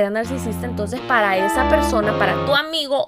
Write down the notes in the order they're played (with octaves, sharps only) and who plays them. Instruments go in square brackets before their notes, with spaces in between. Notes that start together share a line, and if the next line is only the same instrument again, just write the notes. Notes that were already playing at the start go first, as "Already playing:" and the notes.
[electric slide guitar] F2
F4 A#4
[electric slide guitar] E4 [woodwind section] G#4 D#5 A5
[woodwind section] C#2 [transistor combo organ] D4
[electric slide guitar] F2 F4 [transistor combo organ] D#3 C#4 [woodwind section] G#4 C5 D#5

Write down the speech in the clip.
era narcisista, entonces para esa persona, para tu amigo